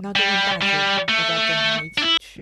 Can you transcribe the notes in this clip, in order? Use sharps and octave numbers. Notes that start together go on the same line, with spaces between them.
G3
G3
A3
D4
E4